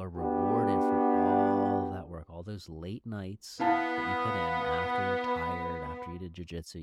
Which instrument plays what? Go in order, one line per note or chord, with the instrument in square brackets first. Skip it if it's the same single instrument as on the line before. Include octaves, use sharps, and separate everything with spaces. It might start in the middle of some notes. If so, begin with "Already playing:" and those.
[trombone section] B3 D4 F#4 G4
[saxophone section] B3 [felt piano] E4 F5 A5